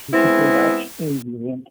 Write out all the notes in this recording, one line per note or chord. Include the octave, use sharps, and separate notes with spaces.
G#3 B3 C4 E4